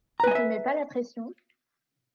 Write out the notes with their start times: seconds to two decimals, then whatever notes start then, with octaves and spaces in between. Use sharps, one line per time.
0.20 A#5
0.24 B4
0.27 G#5
0.31 D#5
0.35 E5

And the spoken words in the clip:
tu te mets pas la pression.